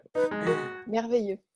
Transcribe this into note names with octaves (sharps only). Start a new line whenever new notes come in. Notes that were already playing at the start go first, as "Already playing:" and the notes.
D#4 B4
G#3
F#4 A#4